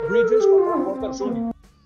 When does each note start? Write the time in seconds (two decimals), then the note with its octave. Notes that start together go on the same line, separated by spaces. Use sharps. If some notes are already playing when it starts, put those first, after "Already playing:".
Already playing: A#4
0.24 A4
0.40 G4
0.58 F4
0.76 C4
0.92 C4
1.17 C4
1.26 A#3